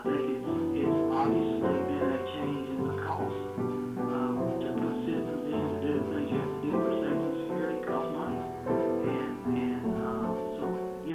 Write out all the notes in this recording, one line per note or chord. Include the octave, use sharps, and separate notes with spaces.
B2 G3 C4 G4
F#2 E3 B3 D4
D3 G3 B3 E4 A4
E2 C3 E3 A3
F#2 F#3 C4 F#4 C5
G3 C4 F#4 C5
D3 G3 C4
G2 D3 G3
G3 D4 F#4 B4
B2 G3 D4 G4
B2 G3 B3 D4 G4
E2 C3 F#3 C4 E4
B2 A3 D4
E3 G3 B3 E4
F#2 D3 A3
A2 G3 B3
D3 G3 D4
F#3 A3 E4 G4 C5
D3 A3 C4 E4 B4
F#3 B3 F#4 A4 C5
E3 B3 E4 G4 D5
E2 B2 G3
G3 B3 E4 A4 C5
G3 D4 G4
E2 B2 G3
A2 F#3 A3
F#3 A3 D4 A4 C5
F#3 C4 F#4 A4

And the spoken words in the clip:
think it's it's obviously been a change in the cost uh, to put systems in to do the things you have to do for safety and security costs money, and and um, so you